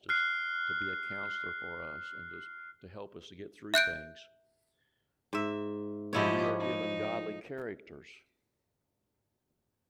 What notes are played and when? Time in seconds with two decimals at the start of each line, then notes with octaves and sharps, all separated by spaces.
0.09 F6 F#6 C7
3.74 E5 F#6 G6 D7
5.33 G#2 E5
6.13 G#2 F3 E4 G4 C#5 D#5
6.59 D#4